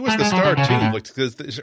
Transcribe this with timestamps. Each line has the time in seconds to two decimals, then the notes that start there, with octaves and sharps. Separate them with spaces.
0.08 A3
0.21 G#3
0.32 F#3
0.45 D3
0.57 C#3
0.69 B2
0.81 A2